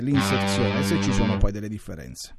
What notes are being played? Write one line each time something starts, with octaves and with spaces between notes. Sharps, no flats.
G2